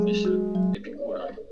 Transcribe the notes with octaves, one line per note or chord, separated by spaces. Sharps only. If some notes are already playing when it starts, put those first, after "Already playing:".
Already playing: F#3 G#3
F#4
F#3